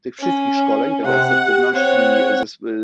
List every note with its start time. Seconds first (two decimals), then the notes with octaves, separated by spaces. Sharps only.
0.20 C#4
1.05 C3 F#5
1.46 G4
1.74 C4 C#5 F#5